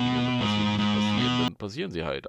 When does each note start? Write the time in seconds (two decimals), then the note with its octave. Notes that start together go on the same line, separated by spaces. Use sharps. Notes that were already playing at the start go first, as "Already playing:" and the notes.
Already playing: B2
0.41 G#2
0.78 G#2
1.17 B2